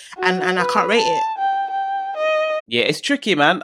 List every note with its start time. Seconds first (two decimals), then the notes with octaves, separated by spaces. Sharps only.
0.18 F#4
0.59 B4
0.95 A5
1.38 G5
1.70 G5
2.17 D#5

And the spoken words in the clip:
and and I can't rate it. Yeah, it's tricky, man.